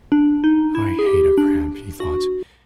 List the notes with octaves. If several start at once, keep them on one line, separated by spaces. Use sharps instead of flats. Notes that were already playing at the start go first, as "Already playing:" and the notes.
D4
D#4
E4
G#4
G4
D4
F#4